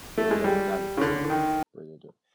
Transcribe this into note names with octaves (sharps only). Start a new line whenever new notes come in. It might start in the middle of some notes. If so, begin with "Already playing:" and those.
A3
G#3
G3
C#3
D3
D3
D#3